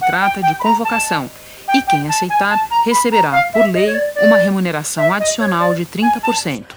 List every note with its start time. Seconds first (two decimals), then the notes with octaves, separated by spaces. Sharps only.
0.01 F#5
0.22 G5
0.42 G5
0.59 B5
0.64 A#5
0.84 A5
1.68 G5
1.87 G5
2.08 A5
2.29 G#5
2.50 A5
2.70 A#5
2.91 B5
3.11 A#5
3.32 F5
3.54 E5
3.74 D#5
3.86 C#5
3.94 D5
4.15 D5
4.97 E5
5.19 D#5
5.39 C#5
5.59 D5
6.02 G#5
6.23 A5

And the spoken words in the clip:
trata de convocação e quem aceitar receberá, por lei, uma remuneração adicional de 30%.